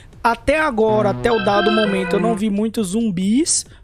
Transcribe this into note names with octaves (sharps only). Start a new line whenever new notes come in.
B2
E6 G6
F4
F3 B4